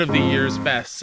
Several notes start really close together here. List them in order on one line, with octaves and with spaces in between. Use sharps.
G#2 F2 F3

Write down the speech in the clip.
of the year's best,